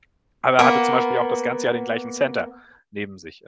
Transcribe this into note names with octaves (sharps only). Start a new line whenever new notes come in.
A#3 B3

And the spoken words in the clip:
Aber er hatte zum Beispiel auch das ganze Jahr den gleichen Center neben sich.